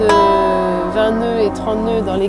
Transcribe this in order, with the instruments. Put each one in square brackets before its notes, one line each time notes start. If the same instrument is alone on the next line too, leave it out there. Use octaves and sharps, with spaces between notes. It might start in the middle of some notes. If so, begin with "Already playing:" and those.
Already playing: [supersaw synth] F#2 F#3 C4 D#4
[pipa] E4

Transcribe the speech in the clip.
euh, 20 nœuds et 30 nœuds dans les